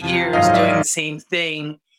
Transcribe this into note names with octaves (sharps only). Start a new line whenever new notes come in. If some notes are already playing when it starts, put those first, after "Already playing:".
Already playing: F2 C3 F3
G#2 D#3 F#3 D#5 F5
D5 E5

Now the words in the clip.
years doing the same thing